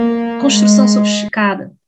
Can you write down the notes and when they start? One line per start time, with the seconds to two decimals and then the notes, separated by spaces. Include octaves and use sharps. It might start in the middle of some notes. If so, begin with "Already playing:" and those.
Already playing: A#3
0.47 G#3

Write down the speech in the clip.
construção sofisticada,